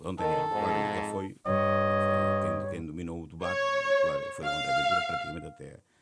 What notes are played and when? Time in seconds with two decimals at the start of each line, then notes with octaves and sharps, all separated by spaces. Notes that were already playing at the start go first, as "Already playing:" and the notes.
0.19 D#3 A4
0.51 F2 G#2
1.46 G2 C#5 D#5
3.42 C#5
4.43 F5